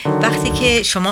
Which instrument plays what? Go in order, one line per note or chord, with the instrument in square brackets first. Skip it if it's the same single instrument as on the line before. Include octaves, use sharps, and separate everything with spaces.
[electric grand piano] D3 D#3 F#3